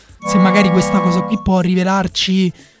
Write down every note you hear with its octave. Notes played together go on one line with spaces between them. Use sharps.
E3 G3 A#3 C#6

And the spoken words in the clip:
se magari questa cosa qui può rivelarci,